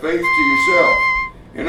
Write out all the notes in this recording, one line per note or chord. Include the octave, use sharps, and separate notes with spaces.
C6